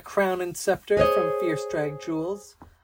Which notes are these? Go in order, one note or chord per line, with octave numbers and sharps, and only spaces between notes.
G#4 C5 C#5 D#5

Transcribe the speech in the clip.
crown and scepter from Fierce Drag Jewels.